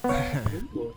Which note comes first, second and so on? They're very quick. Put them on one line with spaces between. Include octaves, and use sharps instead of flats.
B3 C#5 F5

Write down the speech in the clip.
É,